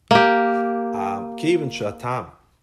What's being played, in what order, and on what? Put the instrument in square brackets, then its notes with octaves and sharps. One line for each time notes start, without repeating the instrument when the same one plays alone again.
[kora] A#3 G4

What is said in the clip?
Um, Kevin shatam